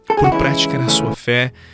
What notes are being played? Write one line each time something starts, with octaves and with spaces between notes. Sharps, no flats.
A4
G#4
F#4
C#2 C#3 E3 G#3 C#4 E4
D2 C#3 E3 A3 C#4